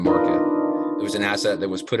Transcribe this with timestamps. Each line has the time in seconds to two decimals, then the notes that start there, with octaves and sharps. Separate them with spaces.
0.05 D4 D#4 F4 A#4 B4 D#5